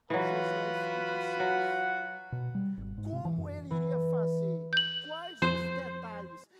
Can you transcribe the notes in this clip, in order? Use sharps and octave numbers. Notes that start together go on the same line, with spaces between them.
E3 F#3 F4 F#4 B4
F#3 F#5
B2
G3
G#1
G#2
C3
E3
F#2
E3
G6 F#7
F2 C5